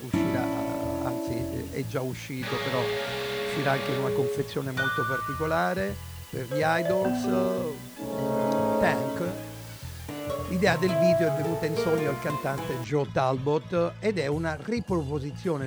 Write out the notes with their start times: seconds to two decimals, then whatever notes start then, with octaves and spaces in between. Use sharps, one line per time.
0.13 C#4 D4 E4
2.43 G2 A#3 G#4 C#5
4.77 D#5 D6 F#6
6.51 C5
6.72 E5
6.85 D5
7.05 B3
7.24 G4
7.99 G#2 A3 C#4 D#4
10.08 D3
10.30 C#5
10.67 C3
10.89 E4
11.27 C#3
11.44 A4
11.76 A#3
11.98 F4
12.30 C5
12.58 E3